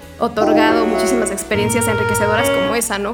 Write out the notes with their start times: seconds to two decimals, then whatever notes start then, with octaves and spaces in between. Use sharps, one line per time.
0.41 D#4 F4 G4
0.67 F#3
0.95 E4
1.54 G2 A#2 A#4
2.38 C#4